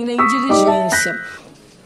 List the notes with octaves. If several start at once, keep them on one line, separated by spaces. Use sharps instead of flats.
C#6 D#6 E6 B6
D#4 G4 D5 D6
E5 A5
F#6 G6 A#6 B6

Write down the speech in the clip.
ainda em diligência.